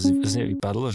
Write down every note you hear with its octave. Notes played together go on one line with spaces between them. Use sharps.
C#4